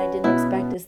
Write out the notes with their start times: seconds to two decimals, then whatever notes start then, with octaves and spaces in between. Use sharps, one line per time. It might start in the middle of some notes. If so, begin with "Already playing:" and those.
Already playing: C#4 F#4 B4
0.24 B2 B3 E4